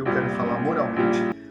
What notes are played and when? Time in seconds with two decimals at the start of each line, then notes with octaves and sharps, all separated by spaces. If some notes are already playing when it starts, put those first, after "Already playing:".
0.05 A#1 A#2 G3
0.96 A#1 A#2 G3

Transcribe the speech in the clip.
eu quero falar moralmente